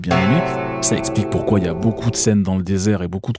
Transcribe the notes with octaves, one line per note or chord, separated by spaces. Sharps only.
A2 C3 F#3 A3